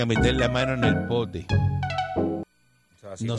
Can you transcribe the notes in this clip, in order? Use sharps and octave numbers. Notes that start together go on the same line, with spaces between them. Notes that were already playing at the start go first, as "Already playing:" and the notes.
C2 C3 D#3 A3 F#5
D#5
E5
F#2 D#3 A3 C4 F#5
G#1 F#2 C#3 G#5
F#5
E5
F#5
F#2 E3 G#3 C4